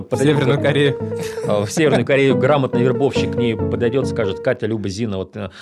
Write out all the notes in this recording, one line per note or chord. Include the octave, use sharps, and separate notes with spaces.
G#2 E3 A3 G#4 G#5
A4 A5
D5
G#2 E3 A3 D#4 D#5
A#4
A#4
G#2 E3 A3 A4
A#4
A4
A4
C3 D#3 G3 A#4
C3 D#3 G3
C3 D#3 G3 B3 B4
C3 D#3 G3 A#4
A4
F#2 C#3 E3 A3 C#4 A#4
A#4
F#2 C#3 E3 A3 C#4 A4
A4
F#2 C#3 E3 A3 C#4 A#4
A#4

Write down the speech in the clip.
В Северную Корею. э, В Северную Корею грамотный вербовщик к ней подойдет, скажет, Катя, Люба, Зина, вот э,